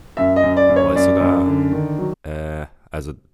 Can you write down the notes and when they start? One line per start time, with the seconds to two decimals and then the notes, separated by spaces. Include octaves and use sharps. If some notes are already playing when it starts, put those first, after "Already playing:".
0.17 F#2 E5
0.36 D#5
0.43 F#2
0.57 D5
0.69 F#2
0.76 C#5
0.95 F#2 D5
1.21 F#2
1.47 D3
1.72 D#3
1.98 F#3